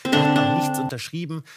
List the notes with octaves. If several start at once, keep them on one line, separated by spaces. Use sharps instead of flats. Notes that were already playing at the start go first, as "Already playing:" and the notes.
C4
D3 D4
D4